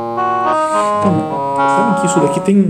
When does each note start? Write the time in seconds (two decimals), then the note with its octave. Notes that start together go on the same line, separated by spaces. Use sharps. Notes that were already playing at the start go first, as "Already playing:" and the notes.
Already playing: A#2
0.17 F#4
0.45 D#4
0.73 G#3
1.01 D#3
1.29 C#3
1.58 C#4
1.86 F#3
2.14 C#3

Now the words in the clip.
Então, sabem que isso daqui tem,